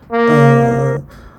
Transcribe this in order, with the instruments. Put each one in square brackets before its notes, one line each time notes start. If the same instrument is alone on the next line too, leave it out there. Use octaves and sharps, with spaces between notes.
[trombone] A#3